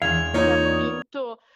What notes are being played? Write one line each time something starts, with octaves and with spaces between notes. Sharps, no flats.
E1 E2 E5 F5 F6 G#6 F7
A#3 C4 D#4 F4 C#5 A#5
D5 C#6 D#6